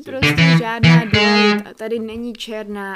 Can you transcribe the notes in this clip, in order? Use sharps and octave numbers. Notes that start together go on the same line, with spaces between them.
D3
E3
E3
G#3